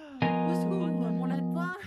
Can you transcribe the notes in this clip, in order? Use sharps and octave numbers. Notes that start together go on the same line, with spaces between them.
F3 B3 A#4 D#5 F5 G#5